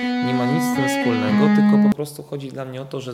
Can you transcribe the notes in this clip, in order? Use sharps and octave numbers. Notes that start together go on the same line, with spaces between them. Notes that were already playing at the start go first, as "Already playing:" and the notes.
Already playing: B3
C#4
B3
G#3